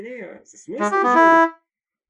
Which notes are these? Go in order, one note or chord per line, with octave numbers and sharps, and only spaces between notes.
G#3
G4
B3
E4